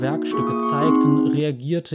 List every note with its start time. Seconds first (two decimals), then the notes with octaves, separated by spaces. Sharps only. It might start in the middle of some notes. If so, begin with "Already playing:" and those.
Already playing: A#3 D#4 F#4
0.31 A#3 F4 G#4 C#6
0.47 D#6
0.63 C#6
0.79 C4 D#4 G#4 C6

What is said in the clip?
Werkstücke zeigten, reagierte